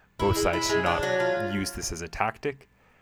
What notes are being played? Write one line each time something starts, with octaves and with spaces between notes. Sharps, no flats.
E4
G#3
E4
G#3
D4
F#3
F4